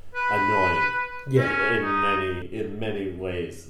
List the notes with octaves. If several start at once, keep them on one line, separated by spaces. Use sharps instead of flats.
B4
C#4
D#4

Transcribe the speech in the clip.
annoying. yeah, in many in many ways.